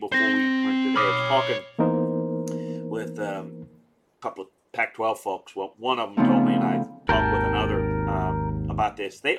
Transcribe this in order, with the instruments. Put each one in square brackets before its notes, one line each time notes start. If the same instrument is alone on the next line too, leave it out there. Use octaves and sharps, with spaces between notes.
[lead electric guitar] C4 C5 [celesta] G6 A#6
[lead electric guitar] C#5 B5 [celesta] D6 D#6 F6
[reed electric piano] E3 A#3 B3 D#4 A#4 C5
[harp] C#3 F3 A3 B3 C4 D#4
[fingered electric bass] G#1 D#2 [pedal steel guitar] A#4 G5 A5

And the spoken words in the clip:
before we went today. I was talking– with um, a couple of Pac-12 folks. Well, one of them told me, and I talked with another um, about this. They